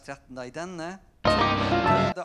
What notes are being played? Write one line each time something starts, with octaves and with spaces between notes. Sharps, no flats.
C2 G2 A3 F4 D#5
A#3 D#4 G4
C#4 D4 E4
F4
G2 C#3 F#3 E5 A5 E6
B4 F5